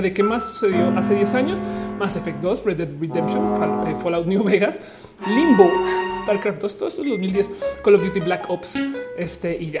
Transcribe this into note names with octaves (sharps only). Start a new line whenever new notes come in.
E6
B1 G#2 B2
G#2 B2
G3 F#4 A#5
C7
A#3
C#5
B4
D#5
G#5
C#4
B4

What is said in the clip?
de qué más sucedió hace 10 años. Mass Effect 2, Red Dead Redemption, eh, Fallout New Vegas, Limbo, StarCraft 2, todo eso es 2010, Call of Duty Black Ops. Este y ya.